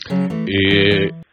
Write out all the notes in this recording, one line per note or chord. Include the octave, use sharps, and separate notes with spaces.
C#3 F#3
E3 A3
E3
E3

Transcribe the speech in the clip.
Eh,